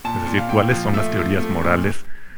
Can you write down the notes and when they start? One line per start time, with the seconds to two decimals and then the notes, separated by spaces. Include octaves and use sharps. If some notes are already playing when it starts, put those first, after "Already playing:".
0.04 A#2 A5
0.27 A#2
0.38 F5
0.49 A#2 G5
0.71 F3
0.93 A3 E5
1.16 F3
1.39 A3
1.61 A#2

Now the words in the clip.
Es decir, cuáles son las teorías morales,